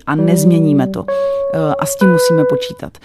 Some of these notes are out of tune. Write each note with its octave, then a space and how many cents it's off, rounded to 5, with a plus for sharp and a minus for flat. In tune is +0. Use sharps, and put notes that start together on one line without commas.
G3 -30
C#5 +0
B4 +15